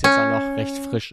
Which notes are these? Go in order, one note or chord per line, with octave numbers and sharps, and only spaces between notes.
C#4